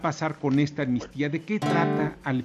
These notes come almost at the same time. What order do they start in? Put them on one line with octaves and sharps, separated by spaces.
D3 A3 G3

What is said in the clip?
pasar con esta amnistía? ¿De qué trata al